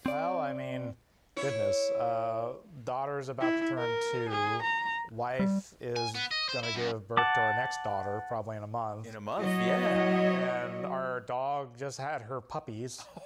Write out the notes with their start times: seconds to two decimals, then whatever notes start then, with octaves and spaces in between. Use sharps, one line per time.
0.06 C4 D5
1.36 E4 C#5
3.40 E4
3.78 A#4
4.29 G#4
4.63 A#5
5.39 G3
5.96 G#5
6.15 B3
6.31 D#5
6.49 C5
6.63 E4
6.75 F#2
7.17 F#5 A5 D6
9.39 F#3 E4 F#4 C#5 D#5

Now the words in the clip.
Well, I mean, goodness, uh, daughter's about to turn two. Wife is going to give birth to our next daughter probably in a month. In a month, yeah. and our dog just had her puppies.